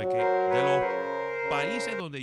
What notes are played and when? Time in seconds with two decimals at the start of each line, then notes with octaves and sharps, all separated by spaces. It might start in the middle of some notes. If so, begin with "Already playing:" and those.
Already playing: F#3
0.18 A#4 C5
0.50 B4 C#5
0.81 C#3 A#4 C5
1.44 C#3